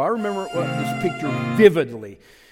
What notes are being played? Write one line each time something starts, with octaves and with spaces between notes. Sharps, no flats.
F5
C3 D#3 A3 C4
C3 D#3 A#3 F4 D#5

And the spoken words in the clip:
I remember this picture vividly.